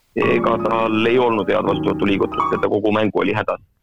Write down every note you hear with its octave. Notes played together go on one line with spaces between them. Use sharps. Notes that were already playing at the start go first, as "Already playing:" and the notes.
A#2 F3 G#3 C#4 C#6
D#6
D#2 D#3 F#3 A#3 C#4
D#6
C#6